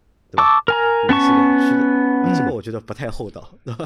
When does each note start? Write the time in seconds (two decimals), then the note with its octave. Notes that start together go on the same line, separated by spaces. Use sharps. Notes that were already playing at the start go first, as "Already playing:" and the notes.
0.38 A5 C#6 D6 E6
0.68 A#4 G#5 A#5
1.09 B3 C#4 A5 C#6